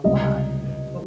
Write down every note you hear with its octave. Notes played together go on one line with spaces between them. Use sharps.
C#2 C3 G3 D#5